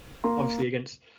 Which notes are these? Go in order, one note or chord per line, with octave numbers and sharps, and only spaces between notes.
A#3 A#5 C6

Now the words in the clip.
Obviously, against